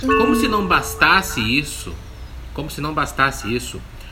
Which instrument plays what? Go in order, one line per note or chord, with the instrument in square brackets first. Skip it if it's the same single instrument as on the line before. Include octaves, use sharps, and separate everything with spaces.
[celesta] A4 C#6 F#6 A6 E7 F7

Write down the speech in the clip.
Uhum. Como se não bastasse isso, como se não bastasse isso,